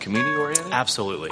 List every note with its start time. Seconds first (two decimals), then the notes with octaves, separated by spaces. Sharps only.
0.15 C#5